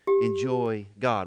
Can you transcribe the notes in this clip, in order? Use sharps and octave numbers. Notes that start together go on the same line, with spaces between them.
G4